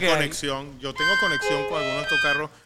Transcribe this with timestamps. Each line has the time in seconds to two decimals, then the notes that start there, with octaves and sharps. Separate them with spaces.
0.97 C6 G6
1.42 G#4 C5
1.71 D#5 E5
2.05 D#6 G6